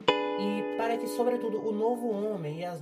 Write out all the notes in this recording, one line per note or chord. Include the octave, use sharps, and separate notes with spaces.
D4 G#4 B4